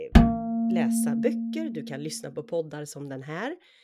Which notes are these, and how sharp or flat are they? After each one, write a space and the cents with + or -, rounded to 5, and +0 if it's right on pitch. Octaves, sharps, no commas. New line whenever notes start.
A#3 -30